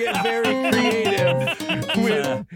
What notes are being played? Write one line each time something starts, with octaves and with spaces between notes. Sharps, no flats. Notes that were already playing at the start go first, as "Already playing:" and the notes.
G5
C4
B3
G#3
G4
C3
D#4
C#5
G3
C3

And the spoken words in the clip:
get very creative with